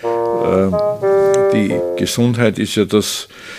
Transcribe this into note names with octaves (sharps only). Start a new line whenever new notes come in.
A#2
G#3
G3
F2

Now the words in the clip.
äh, die Gesundheit ist ja das